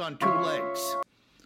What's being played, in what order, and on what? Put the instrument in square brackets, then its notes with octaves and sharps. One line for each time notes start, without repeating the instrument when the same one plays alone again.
[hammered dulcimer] F4 C#5 E5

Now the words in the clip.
on two legs.